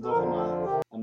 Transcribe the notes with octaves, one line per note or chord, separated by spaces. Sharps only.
A4
F2 D3 F3 A#4
A4
C3 D#3 G4